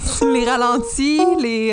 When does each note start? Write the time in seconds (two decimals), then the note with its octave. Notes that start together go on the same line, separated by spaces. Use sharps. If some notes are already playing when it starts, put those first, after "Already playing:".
0.21 A#4
1.19 F#4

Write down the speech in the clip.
les ralentis, les.